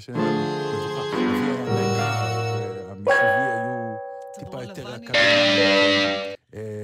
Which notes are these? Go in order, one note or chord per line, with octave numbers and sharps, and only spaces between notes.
D3 F3 A3 G#4 C5 A5
G2 F3 B3
C#2 A2 G3 F#4 A#4 E6
D5 F5
B4 C#5 G5 G#6
G2 D5
B4 D5